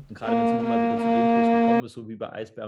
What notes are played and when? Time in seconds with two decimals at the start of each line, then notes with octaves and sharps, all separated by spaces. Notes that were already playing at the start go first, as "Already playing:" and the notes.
0.24 A#3
0.64 A#3
1.02 A#3